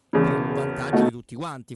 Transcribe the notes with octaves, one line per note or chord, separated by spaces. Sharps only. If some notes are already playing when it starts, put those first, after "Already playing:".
E1 E2 C#3
B2 A3 D#4 F#4